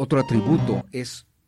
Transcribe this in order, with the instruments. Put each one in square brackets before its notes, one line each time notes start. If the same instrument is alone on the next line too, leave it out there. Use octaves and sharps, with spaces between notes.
[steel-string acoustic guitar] A#5
G3
C3
B2